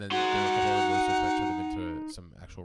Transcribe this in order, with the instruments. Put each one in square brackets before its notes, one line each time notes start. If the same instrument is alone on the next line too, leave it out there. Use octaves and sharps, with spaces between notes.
[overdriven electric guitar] D#4 C6 [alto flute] F#4 [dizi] F#5